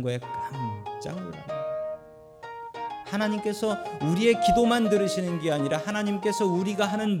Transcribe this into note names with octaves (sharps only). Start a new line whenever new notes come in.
A#2 G#3 A#4 A#5
A#4 A#5
G#4 G#5
C#5
D#4 D#5
C#4 C#5
D#3 A#3 D#4 D#5
A#4 A#5
D#3 A#3 A#4 A#5
G#4 G#5
G#4 G#5
A#4 A#5
G#4 G#5
F4 F5
G#4 G#5
D#3 A#3 G#4 G#5
F4 F5
D#4 D#5
C#4 C#5
D#4 D#5
D#4 D#5
C#3 G#3 C#4 C#5
D#4 D#5
D#4 D#5
G#4 G#5
A#4 A#5
A#2 F3 A#3
G#4 G#5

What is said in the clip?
거에 깜짝 놀랍니다. 하나님께서 우리의 기도만 들으시는 게 아니라 하나님께서 우리가 하는